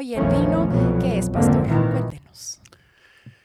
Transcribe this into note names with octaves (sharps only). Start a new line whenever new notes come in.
A#1 E2 D#3 F3 A3 C#4
C2 F2 B2 F#3
G#1 F2 D3 A#3 C4
A#2 D#3 E3